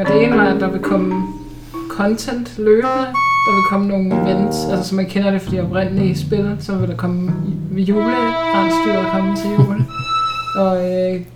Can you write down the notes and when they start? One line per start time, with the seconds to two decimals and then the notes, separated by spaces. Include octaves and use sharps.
0.04 D#3 C4 C#4 D5 B5
0.31 G#3 A3 C#4 G#4 A#4
0.83 D4 D#4 G4
1.11 A#5
1.74 E4
2.83 C4
3.14 C#6
4.11 D#2
5.47 G#1 C#2 A#2 D#3
5.97 F2 D3 A3 B3
6.79 A#2
7.28 G2 D#3 E3 F#3
7.97 E4
9.95 E6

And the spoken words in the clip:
Og det ene var, at der vil komme content løbende. Der vil komme nogle events, altså som man kender det for de oprindelige spil, så vil der komme julerensdyret komme til jul. og øh,